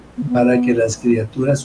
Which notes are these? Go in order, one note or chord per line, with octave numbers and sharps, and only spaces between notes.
B3
D3
B3